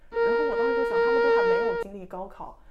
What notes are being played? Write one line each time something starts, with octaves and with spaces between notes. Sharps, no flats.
A#4
A#4
A#4